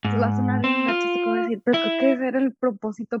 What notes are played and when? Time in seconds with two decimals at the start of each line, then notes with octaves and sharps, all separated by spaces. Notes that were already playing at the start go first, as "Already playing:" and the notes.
0.05 G#2
0.64 C4
0.88 F4
1.74 E4